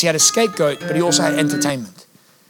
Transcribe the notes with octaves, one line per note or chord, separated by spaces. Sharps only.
G#4
A4
E5
F3
D3
F#5
F#3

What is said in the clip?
he had a scapegoat, but he also had entertainment.